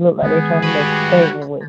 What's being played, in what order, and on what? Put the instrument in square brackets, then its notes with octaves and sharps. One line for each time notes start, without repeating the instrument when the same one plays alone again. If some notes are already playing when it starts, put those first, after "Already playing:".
[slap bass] D#3 G#3 [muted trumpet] B3 [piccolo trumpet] G#4
[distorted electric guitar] G3 B4 [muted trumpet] F#4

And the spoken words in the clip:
look like they trying to make a statement with